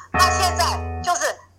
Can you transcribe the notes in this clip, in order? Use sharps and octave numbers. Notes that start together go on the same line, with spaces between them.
E2 F#4 A4 D#5